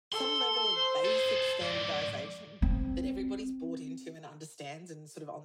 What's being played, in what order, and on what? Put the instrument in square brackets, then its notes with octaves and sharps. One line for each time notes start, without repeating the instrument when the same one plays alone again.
[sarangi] A4 [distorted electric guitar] C6
[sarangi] C5
[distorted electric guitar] G#4 A4
[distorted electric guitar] F2 G#2 [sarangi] D5
[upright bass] C4